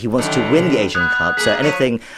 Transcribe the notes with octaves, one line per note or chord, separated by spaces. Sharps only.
F#2 D3 D#3
B3 D#6 F#6 G#6
A#3 G#4 B6
F3 C#5 B6 D#7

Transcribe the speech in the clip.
He wants to win mm. the Asian Cup. So anything